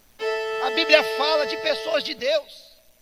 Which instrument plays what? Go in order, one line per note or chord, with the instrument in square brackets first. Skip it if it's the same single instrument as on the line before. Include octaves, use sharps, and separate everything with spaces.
[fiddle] A4 E5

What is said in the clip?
A Bíblia fala de pessoas de Deus,